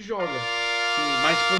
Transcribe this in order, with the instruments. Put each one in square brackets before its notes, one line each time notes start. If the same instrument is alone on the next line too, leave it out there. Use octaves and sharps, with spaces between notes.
[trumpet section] F4 A#4 D5 F5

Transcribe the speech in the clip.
joga. Sim, mas tipo,